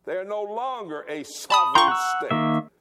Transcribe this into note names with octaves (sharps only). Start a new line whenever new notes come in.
A5 B5 D#6
F4 G5 A#5 C6 C#6
F#5 E6
D#3 A#3 E5